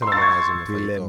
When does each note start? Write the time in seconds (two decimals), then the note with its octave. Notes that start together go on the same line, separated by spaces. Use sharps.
0.02 C6
0.07 E6
0.12 A6
0.17 C#6
0.22 G#6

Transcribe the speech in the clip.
ένα μαγάζι με Φίλε, φαγητό.